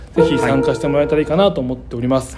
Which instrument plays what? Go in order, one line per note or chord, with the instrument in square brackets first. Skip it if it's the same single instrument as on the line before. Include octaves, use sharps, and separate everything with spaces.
[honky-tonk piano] E4 A4 A#4